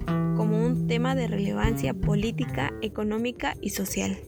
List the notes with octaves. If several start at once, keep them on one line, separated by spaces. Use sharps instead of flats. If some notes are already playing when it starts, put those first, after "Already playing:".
D#3
E3
C#3
F#2
D#3
D#3
C3
A2